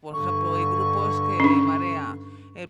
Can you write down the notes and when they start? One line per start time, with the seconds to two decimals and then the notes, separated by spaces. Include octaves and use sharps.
0.13 G2 D3 C#6
1.40 C#4 D4